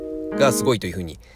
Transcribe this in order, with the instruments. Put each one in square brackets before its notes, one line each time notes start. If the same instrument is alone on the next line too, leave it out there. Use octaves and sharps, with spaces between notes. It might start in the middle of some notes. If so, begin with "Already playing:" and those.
Already playing: [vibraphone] D#4 F#4 A#4 D#5
[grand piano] G#3 [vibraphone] A#3 D#4 A#4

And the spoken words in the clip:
がすごいというふうに